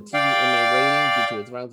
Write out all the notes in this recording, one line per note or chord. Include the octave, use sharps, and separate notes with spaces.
D5 F5 G5